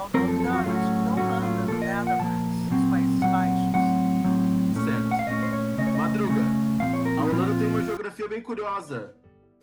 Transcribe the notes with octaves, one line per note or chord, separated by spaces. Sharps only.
F#2 F3 C4 A#4
A4
A4
F#4
A2 F#3 A3 C#4 F4
F#4
A2 F#3 A3 C#4 F#4
F4
A#2 F3 A#3 A4
D#5
F#5
A#2 F3 A#3 A5
A#2 F#3 C4
A#2 F#3 C4 F#5
A2 F#3 C4 F#5
A2 F#3 C4
A#2 A3 C#4
F#5
F5
A#2 A3 C#4 D#5
C5
C#5
C#3 A3 C#4 D#5
C#5
D#5
C#3 A3 C#4
A#2 F3 C4 F5
C#5
A#4
D#4
A#2 F3 C4 F4
F#4
F4